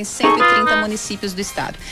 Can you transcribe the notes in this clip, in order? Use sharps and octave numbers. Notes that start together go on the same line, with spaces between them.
D#4 G#4 A4 C#6
F4 B4 D#6
D#4